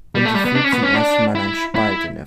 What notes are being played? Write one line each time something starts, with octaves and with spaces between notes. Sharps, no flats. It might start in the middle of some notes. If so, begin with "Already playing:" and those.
G3
A3
G3
B3
D4
C#4
B3
C#4
D4
E4
E4